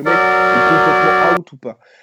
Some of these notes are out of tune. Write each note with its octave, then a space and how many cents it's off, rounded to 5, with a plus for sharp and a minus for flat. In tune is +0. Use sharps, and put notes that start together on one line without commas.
F#3 +0 A#4 -20 D5 +0